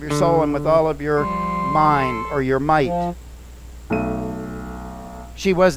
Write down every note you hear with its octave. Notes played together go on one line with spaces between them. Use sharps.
D3
F3 G3 C6
A4
F3
B1 A3 D#7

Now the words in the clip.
your soul, and with all of your mind or your might. She was